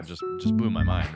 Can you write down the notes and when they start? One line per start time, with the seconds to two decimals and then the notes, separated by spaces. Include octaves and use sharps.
0.19 F#4 E6
0.44 G#2 A3
0.77 B1 F#2 A6